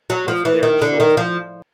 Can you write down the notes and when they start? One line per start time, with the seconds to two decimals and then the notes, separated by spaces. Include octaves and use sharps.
0.10 F#3
0.28 F3
0.45 E3
0.63 D#3
0.82 D3
1.00 D#3
1.17 F3